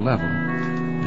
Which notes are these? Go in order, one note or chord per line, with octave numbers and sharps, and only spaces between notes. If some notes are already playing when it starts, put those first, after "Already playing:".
Already playing: E2 C#3 E3
E4
F#4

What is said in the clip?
level, the